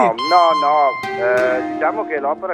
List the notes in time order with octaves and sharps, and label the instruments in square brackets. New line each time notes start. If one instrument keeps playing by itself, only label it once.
[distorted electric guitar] C6
[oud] G4
D#4 F4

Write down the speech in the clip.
No, no, no, eh, diciamo che l'opera